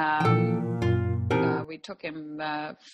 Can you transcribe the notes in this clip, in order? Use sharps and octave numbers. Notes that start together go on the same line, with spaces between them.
A#2 E3 F3 A4 G5
F#2 F4
B2 E3 C4 D#4 G4 A#4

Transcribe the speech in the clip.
um, uh, we took him, uh,